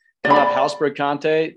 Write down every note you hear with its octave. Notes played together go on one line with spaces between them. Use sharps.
D5
B5
D5